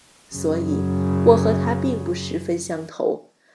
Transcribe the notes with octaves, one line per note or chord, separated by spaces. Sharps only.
F#2 C#3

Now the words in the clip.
所以，我和她并不十分相投。